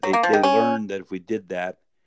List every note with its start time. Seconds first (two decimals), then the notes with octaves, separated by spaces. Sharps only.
0.03 F#3
0.13 A#3
0.23 F3
0.33 D#3
0.43 C#4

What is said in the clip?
They they learned that if we did that